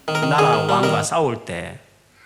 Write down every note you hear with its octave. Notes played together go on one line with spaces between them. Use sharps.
D#3
A#4
D#3
D#3 G#4
D#3
G3
D#3 A#4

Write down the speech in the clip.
나라 왕과 싸울 때